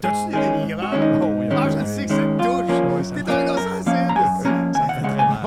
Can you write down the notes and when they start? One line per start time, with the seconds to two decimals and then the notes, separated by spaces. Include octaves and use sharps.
0.04 G#2 G#4
0.33 D#3 G#3 C#4 G#4
0.63 G#2
0.82 F#4
0.92 D#3 G#3 C#4
1.02 D#4
1.22 G#2
1.51 D#3 G#3 C#4
1.80 G#2
2.09 D#3 G#3 C#4
2.39 F#2 F4
2.68 F3 A#3 C#4
2.98 F#2
3.28 F3 A#3 C#4
3.57 F#2 A#4
3.86 F3 A#3 C#4 F5
4.09 A#5
4.16 F#2 G#5
4.45 F3 A#3 C#4 A#5
4.75 D#2 G#5
4.89 F#5
5.04 C#3 G#3 F#5
5.19 G#5